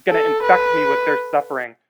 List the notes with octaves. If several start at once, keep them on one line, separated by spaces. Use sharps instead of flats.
A4
B4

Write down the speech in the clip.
going to infect me with their suffering